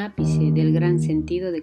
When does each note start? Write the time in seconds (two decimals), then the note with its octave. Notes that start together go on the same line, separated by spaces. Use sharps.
0.18 D#2